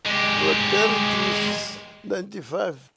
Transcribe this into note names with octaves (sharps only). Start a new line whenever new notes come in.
G#3 G4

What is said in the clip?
But there it is, 95.